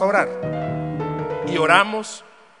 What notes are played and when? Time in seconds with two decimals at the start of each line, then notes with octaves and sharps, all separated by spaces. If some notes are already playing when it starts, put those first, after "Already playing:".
Already playing: F#3 F#4 C#5
0.17 B3
0.43 D#2 D#5
0.53 F5
0.61 E5
0.68 D#2
0.93 D3
1.00 A4
1.18 D3 A#4
1.30 B4
1.42 D3 A#4
1.57 A#4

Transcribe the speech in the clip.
a orar. Y oramos.